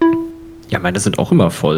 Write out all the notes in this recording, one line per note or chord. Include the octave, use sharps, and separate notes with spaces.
E4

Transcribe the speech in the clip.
ja, meine sind auch immer voll.